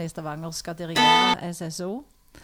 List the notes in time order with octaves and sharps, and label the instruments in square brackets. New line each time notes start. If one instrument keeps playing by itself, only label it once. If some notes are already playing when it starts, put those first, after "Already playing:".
[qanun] B3 B5 [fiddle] A4